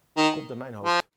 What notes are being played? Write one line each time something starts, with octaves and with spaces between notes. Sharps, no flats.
D#3
F3